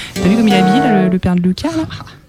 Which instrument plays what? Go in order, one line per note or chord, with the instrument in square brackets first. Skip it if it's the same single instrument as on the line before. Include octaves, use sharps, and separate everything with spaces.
[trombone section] B1 F2 [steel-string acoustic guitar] G3 G4
[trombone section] D#3 A3 [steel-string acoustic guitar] C#4 A#4 [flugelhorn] F#5